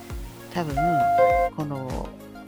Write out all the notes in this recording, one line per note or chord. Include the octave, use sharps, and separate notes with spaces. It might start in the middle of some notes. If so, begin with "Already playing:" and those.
F5
C5